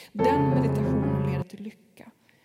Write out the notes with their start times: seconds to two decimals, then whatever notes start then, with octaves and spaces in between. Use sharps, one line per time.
0.19 F2 A4
0.35 C#3
0.52 F2
0.68 G#3
0.85 F2
1.02 C#3